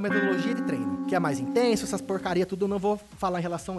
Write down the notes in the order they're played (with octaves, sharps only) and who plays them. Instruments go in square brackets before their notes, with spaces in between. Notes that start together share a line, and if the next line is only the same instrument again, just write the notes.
[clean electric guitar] F#3 C4 [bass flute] C#4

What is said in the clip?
metodologia de treino, que é mais intenso, essas porcaria, tudo, não vou falar em relação